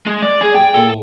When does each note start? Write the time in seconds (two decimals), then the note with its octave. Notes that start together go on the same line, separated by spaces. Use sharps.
0.07 G#3
0.23 D5
0.41 G#4
0.54 G5
0.74 A4